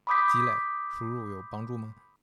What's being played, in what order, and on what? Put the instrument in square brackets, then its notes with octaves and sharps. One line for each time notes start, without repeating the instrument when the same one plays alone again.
[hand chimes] B5 C6 D6 D#6 G6 B6